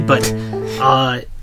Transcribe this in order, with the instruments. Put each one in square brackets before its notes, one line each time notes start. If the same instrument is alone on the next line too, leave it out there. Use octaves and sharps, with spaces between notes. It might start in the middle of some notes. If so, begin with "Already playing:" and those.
Already playing: [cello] A2
[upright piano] A4
G4
A4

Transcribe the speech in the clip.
But uh,